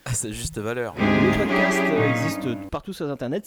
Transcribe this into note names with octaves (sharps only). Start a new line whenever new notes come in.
D2 G#2 G#3 C4 G4 G#4
F#3 C#4 D4 E4 G4 G#4
A#2 C#4 D#4
G2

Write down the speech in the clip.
Ah, c'est juste valeur. Le podcast euh, existe partout sur internet.